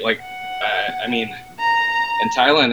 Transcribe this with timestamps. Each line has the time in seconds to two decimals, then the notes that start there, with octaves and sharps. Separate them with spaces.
0.21 F#5
1.59 A#5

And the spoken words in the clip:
like uh, I mean, in Thailand,